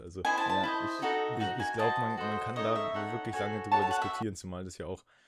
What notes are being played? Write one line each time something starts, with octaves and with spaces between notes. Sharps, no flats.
E4 C5 D#5 G#5
A5
A5
E4 C5 D#5
D#4 F#4 A4 D#5
D#4 F#4
G#5
F#4 A4 C5 D#5 A5
F#4 A4 C5 D#5
D#4 A4 C#5 D#5
E5
D#4 A4 C#5 F#5
F#4 A4 C#5 G#5
F#4 A4 C#5 A5
A5
F#5
E5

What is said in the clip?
Also Ja, ich hoffe. ich, ich glaube, man, man kann da wirklich lange drüber diskutieren, zumal das ja auch,